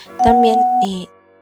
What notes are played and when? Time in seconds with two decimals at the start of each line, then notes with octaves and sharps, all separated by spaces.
0.19 B3 F#5
0.46 B3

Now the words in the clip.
también eh,